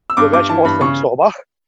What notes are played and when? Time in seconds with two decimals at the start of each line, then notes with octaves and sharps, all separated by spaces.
0.10 E6
0.17 G2 D6
0.33 G2 D6
0.49 E3 A5
0.65 G2 B5
0.81 C#3 C#6